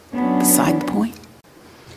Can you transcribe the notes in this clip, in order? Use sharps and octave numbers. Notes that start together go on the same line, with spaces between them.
F#3 B3 C#4 D4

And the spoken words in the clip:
beside the point?